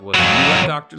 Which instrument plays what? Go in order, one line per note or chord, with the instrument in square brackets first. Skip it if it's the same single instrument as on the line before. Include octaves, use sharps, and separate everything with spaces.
[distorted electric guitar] F2 F#3